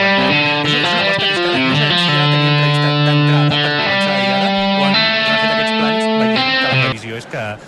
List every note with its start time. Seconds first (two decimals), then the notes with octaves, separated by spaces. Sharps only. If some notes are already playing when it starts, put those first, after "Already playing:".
Already playing: G3
0.18 C3
0.30 D3
0.65 D3
0.83 F3
1.01 G3
1.19 G3
1.37 F3
1.54 C3
1.72 D3
1.90 F3
2.08 D3
3.51 D3
3.78 A3
3.86 G3
4.94 A3
6.36 C4
6.72 C3